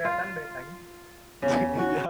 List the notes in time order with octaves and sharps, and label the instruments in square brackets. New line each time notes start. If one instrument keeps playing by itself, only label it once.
[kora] F4
[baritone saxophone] E2 [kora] C#3
[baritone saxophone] F#4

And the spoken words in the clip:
ya Tan beritanya. Iya.